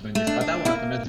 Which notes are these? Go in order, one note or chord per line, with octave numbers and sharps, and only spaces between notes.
A3
D4
D4
A#3 E4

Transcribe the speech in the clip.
będzie wpadało, natomiast